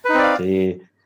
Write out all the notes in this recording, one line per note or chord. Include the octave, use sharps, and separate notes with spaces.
C4 D#4 B4 D5 F5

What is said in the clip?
Tai